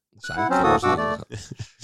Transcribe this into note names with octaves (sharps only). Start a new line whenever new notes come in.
F#6
E4 F#5
F#3 C4 C#4 C5
D2 A2 A#3 F#4 A4 D#6
G2 B2 F#4 F#5 D6 E6
A3 D5